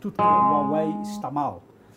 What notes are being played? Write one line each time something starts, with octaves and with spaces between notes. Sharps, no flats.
G#3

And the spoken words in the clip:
Tudo que é Huawei está mal.